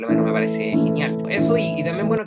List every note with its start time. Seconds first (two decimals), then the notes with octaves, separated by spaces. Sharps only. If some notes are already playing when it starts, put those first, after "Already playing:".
0.08 E3 A3 C#4 E4
0.73 E3 A3 C#4 E4
1.37 E3 A3 C#4 E4
2.01 E3 A3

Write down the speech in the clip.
lo menos me parece genial. Eso y, y también, bueno,